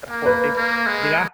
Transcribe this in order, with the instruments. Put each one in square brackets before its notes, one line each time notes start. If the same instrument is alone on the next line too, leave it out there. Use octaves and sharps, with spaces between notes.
[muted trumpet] A#3
[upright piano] B4
[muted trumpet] A#3
G#3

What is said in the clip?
transporte de gas